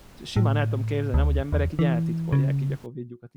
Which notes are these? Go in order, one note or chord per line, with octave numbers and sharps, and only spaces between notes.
A2
D2
E2
E3
C#3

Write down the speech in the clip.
Simán el tudom képzelni, hogy emberek így eltitkolják így a Covid-jukat.